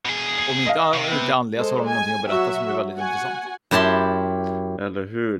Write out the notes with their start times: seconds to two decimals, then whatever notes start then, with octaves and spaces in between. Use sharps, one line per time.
0.05 B2 G#4
0.38 C7
0.66 D#5 F5
0.94 C3
1.12 B3
1.55 G#3 A4 C5
1.89 G#5
2.26 F#3 F#4 E5
2.95 F#4 F#5 G#5
3.71 F#2 E4 G4 A5 C6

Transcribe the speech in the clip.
om inte, inte andliga så har de någonting att berätta som är väldigt intressant. Eller hur?